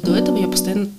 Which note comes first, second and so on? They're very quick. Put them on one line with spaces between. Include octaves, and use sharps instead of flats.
F#3 B3 D4